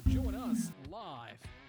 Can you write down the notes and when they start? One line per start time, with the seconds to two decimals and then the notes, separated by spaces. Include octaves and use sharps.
0.06 C4
0.57 E3